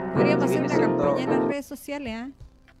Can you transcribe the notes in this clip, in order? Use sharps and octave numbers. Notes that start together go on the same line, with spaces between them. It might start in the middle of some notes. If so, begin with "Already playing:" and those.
Already playing: C2 C3 F#3
C2 C3 F#3 A#3
C3 F3 A#3 D#4 A4
C3 F3 A#3 D#4 A4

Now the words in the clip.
podríamos si hacer una cierto- campaña en las redes sociales, ¿ah?